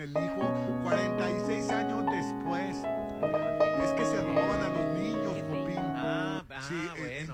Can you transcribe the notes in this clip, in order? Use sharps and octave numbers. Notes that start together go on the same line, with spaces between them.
C#4 D#5
B2 C#5
B2
G#3 D#5
G#3
C#4
C#4 F#5
C#4
A5
G#3
C#4 G#5
C#4
E5
G#3
D#3 D#5
D#5
E5
D#3
D#5
C#4
C#5
D#3 C#5
C#4
D#5
D#3
D#3 E5
D#3
C#5
D#3
C#4 C#5
C#4 F#5
D#3 E5